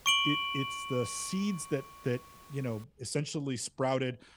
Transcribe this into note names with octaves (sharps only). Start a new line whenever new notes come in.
C#6 D7 F#7